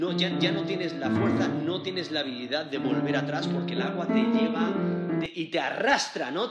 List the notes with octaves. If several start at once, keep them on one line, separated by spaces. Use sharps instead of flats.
F3
D3
E3
A2
A#2
C#3
D3
D3
C#3
D3
D3
F3
G3
A3
A#3
A3
A3
G3
F3
E3